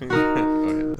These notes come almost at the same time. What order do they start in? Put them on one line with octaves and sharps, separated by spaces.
F#4 A#4 D#4